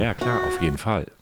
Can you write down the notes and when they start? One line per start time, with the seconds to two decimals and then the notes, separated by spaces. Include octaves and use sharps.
0.21 F#4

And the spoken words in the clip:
Ja, ja, klar, auf jeden Fall.